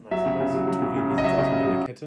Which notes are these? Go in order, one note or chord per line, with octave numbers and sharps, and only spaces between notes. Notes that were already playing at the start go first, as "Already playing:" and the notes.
F#3 E5
C#3
C#3
F#3
F#3
C#3
C#3
F#3
D#5
F#3 E5
C#3
C#3
F#3